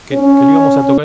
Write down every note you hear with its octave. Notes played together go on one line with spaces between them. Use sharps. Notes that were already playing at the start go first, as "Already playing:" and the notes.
C#4